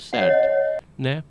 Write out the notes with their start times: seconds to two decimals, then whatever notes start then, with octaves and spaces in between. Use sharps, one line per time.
0.13 F#5
0.21 C#5
0.30 D#5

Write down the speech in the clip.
certo. Né?